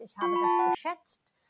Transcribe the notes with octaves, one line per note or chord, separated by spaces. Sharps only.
F4 C#6
B5
A5
F#5